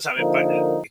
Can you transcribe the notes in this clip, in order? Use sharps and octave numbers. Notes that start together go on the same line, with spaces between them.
D3 F3 A#3 D#4 A#4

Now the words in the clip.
sea, es